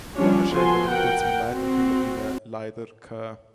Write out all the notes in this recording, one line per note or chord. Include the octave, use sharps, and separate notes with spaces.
F3 G3 C#4 D4 C#5
F3 B3 F#4 A4 G#5 C6
A#4 F#5 G5
C4 F#4